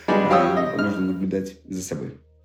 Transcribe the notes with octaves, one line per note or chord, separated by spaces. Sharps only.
G3 G#3 B3 D4 G#4
F4 G4 C#5 D#6 E6
D#5
F6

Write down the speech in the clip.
э, нужно наблюдать за собой.